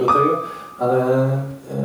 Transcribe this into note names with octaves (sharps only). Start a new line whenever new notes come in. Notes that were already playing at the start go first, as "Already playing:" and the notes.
D6 D#6